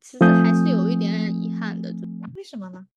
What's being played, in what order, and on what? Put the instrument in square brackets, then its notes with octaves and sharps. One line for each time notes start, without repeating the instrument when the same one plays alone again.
[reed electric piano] F3 A3 C4 G#5 D#6 G6